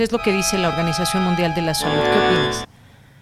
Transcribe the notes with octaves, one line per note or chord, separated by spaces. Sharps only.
E5 G5 G#5 D#6
D2 A2 D3 B3 F#4 G#6 A6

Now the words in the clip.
Es lo que dice la Organización Mundial de la Salud. ¿Qué opinas?